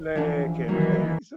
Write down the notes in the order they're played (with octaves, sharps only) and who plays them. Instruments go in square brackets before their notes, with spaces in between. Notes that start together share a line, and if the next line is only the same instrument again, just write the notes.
[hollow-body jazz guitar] E3 F3 D4
[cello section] D#3 E3 A#3 [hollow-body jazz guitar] F#3 G3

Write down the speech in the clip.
ל... כן, אחר, וניסו